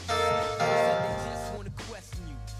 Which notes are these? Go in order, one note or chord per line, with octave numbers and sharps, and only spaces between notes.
A#3 D#4 A4
D#2 D#3 F3 A#3